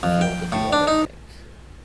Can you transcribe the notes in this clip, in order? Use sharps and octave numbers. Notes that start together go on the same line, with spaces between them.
F2
G5
A2
D4
D#4